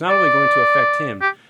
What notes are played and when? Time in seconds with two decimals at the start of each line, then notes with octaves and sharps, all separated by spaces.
0.09 D5
1.21 G4